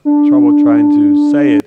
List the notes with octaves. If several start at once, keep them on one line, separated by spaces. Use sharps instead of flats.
D4